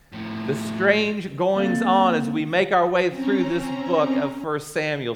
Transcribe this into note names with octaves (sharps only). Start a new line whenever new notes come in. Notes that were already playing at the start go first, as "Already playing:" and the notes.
A2 F3
C#2 A#3 C4 A4 F5
C4 C#4 A#5